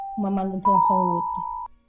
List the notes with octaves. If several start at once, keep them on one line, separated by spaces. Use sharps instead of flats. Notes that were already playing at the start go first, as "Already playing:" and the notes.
Already playing: G5
B5
A#5
A5